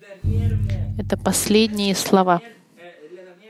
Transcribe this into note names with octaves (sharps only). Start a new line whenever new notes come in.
F#1 G#2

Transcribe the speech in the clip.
это последние слова,